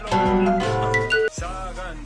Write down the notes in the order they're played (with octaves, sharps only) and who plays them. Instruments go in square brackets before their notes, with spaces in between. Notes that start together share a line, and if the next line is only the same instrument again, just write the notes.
[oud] B2 F#3 G3 [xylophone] A5
[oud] F5
A2 C3 B3
[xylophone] B6
A4 F#6 F7